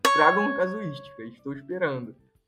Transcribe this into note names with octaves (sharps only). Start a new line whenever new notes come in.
C#5